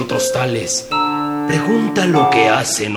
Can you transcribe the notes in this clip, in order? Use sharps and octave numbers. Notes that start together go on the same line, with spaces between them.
C5
D3 A#5 E6 E7
A#6
C#3 F#5 A5 D6